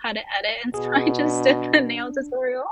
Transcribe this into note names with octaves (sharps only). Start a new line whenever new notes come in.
B2 G#4
D4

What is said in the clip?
how to edit. And so I just did the nail tutorial